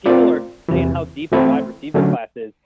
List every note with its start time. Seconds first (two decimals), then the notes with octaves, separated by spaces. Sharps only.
0.06 A3 C4 F4 A#4 D5
0.69 E2 C3 E3
1.32 E3 A3 C4 E4
1.94 D3 F#3 A3 C#4